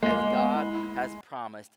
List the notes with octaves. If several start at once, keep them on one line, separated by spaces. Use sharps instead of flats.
G#3 A#3
B3
E4
E4